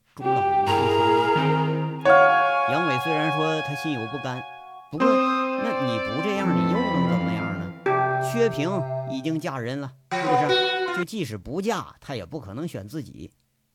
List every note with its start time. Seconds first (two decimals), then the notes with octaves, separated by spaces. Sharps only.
0.22 G4 G5
0.67 G2 E4 G#4 A#4 A#5
1.35 D#3 C4
2.05 F#4 C#5 F5 G#5
5.00 C4 C5 D#6
5.56 D5
6.35 F2 E3 A4
6.75 B5
7.08 F5
7.86 C3 G4
10.11 F3
10.26 B3
10.49 F#4
10.88 F4